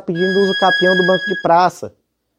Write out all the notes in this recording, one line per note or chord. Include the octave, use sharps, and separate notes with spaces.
G#6